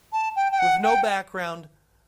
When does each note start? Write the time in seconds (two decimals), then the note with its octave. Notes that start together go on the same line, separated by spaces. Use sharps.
0.13 A5
0.36 G5
0.52 G5
0.59 F#5
0.84 G5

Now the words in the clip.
With no background,